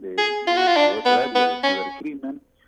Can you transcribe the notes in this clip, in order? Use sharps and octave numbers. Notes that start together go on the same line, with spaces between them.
G#4
F4
F#4
F4
D4
B3
B3
C#4